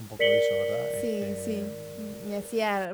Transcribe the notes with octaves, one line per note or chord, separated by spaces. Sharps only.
A#4 D5 B6 C#7 F#7 G7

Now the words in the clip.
un poco de eso, ¿verdad? Sí, Este, sí. Me hacía